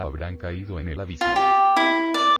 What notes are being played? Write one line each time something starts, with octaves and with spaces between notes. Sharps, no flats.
F4
G4
E4
D5